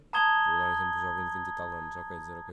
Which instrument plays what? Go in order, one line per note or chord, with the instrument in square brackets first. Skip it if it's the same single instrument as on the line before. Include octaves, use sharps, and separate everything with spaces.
[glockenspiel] A5 A#5 D#6 G#6 G7